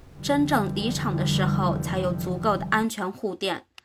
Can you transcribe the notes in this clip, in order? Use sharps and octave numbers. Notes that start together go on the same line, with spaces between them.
F1 D3 E3 F3 G3